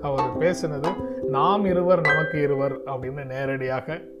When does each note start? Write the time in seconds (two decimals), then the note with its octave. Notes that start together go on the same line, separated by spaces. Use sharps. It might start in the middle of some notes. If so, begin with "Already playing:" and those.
0.18 D#3 F#4 A5
0.84 B3 G#4 B5
2.05 G#4 C#5 G6 B6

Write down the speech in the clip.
அவர் பேசினது நாம் இருவர் நமக்கு இருவர் அப்படின்னு நேரடியாக